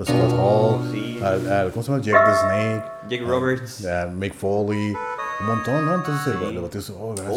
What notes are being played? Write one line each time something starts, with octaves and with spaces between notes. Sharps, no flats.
B2 D4 F4 D#5 C#6 F6
G4 B4 D#5 E5 C#6 E6
B5
A4 B4
C#5 D#5 D#6
C#5 F#5 E6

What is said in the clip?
A Scott Oh, Hall, sí. al, al- ¿cómo se llama? Jake the Snake. Jake Roberts. A, Mick Foley. Un montón, ¿no? Entonces Sí. el, el dice, oh, gracias.